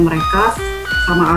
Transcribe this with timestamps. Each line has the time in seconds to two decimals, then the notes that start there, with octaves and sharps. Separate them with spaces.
0.17 D#6
0.58 G4
0.87 F#6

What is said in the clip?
mereka sama